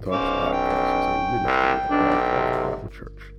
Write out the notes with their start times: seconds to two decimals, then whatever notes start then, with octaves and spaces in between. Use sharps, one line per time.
0.11 B1 C#4 C5 F5 D6
0.53 G5
1.45 C2
1.90 B1 D4
2.31 C3